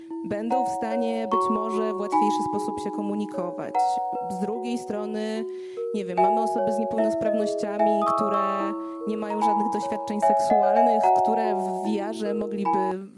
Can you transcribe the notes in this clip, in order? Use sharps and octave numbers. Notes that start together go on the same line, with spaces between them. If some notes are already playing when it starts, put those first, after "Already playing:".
Already playing: E4
E4
C#5 F#5 A#5
C#5
F#4 A#5 C#6
F#4
D#4 G#5 B5
G#4
D#4
C#5
B4 F#5 A#5
B4
F#4
F#4
F#4
A#4
F#4 E5 G#5
C#5
E4 E5
D#5
G#4
E4 E5 G#5
D#6
C#6 E6
C#5
C#6 E6
E4
A#4
A#5
E4 G#5 B5
C#5
C#5 E5 G#5
D#5 F#5
C#5
E5 G#5
F#4 F#5 A#5
F#4
E4
A#4
E4 G#5 B5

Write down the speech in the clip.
Będą w stanie być może w łatwiejszy sposób się komunikować. Z drugiej strony, nie wiem, mamy osoby z niepełnosprawnościami, które nie mają żadnych doświadczeń seksualnych, które w wiarze mogliby